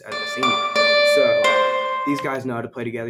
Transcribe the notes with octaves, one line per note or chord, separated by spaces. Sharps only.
D5
D6
D5
C5